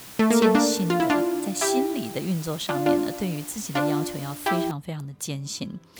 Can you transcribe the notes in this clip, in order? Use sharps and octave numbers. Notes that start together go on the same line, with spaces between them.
A3
A#3
A3
A#3 D4
F4
E4
D4 F4
E4 G4
D4 F4
D4 F4
D4 F4
E4 G4